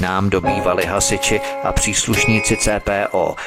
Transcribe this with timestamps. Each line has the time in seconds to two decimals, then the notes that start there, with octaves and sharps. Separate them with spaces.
0.43 G#2 C3 C#5 G#5
0.97 C#4
2.16 A2 G#4 C#7 D#7